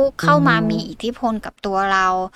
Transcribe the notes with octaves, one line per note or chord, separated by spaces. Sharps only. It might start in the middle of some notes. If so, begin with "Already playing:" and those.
E3